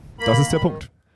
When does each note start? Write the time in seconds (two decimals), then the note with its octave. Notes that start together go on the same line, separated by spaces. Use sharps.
0.19 A#3 B5
0.43 D#3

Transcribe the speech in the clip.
Das ist der Punkt.